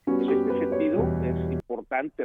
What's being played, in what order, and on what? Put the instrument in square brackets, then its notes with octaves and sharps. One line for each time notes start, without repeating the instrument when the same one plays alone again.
[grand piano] G3 B3 F#4 [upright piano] C#4
[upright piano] G4
B4
C#5
[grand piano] E2 B2 G3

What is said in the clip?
En este sentido es importante